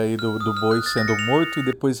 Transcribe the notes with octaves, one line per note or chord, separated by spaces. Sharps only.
F6
D#6
F6
F#6
A6
A#6
C#7
F7